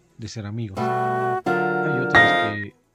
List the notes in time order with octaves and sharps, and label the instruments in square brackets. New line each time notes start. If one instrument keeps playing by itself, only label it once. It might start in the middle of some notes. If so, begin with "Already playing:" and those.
[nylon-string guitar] B2 G3 A3 [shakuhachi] F#4
[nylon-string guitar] D3 F#3 F4 [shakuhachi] A#4
[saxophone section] F2 D#4 F5 [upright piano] A#6